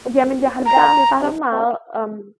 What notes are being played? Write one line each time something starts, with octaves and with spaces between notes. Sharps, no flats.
A#5